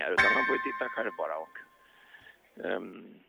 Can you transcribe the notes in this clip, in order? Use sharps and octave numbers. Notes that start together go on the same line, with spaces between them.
C6 G6 A6 A#6 C#7